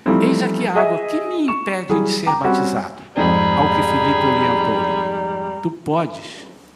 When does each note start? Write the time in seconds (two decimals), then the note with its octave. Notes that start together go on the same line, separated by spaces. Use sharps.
0.06 E3 F3 G3 A3 C4 D#4
0.75 G#4 D#5 E5
1.48 C#6 E7
1.89 E3 F#3 G3 G#4
2.26 G5 A#5 D6
2.44 G3 C4 C#4 F#4
3.16 F2 G#2 G3 C4 G#4 A#5 B5